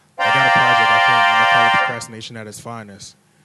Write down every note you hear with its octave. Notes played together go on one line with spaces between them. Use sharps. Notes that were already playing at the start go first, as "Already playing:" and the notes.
C5 D5 F5 G5 A#5 C6